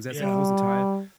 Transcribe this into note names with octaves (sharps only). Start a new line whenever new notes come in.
G3